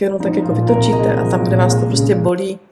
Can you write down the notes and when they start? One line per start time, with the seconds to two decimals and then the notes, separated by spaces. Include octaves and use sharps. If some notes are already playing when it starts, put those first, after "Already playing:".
0.20 F3 D#4
0.44 A#2 F4
0.68 C2 A#4
0.93 G#3 D#5
1.17 F3
1.41 A#2
1.66 G#3
1.89 C#3